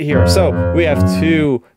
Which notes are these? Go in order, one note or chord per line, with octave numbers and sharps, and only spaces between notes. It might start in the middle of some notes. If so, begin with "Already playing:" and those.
F2
F2
F#2